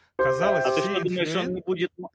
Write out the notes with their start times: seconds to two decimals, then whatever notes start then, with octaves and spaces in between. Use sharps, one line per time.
0.19 G4 C5
0.42 C5 E5 G5
0.66 G4